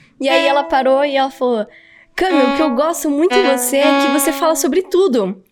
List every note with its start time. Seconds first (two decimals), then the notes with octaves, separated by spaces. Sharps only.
0.30 E4
2.30 C#4
3.30 B3
3.81 C#4